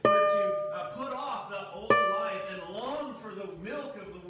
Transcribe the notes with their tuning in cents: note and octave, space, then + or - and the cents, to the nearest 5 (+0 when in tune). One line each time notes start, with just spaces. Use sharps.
D5 +45
D5 +5